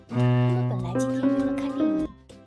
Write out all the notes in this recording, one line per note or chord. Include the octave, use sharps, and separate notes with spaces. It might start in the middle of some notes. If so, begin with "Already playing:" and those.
B2
C4
C#4
D#4